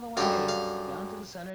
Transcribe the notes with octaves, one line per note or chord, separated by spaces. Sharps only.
F#2 D3 G3 F5
F5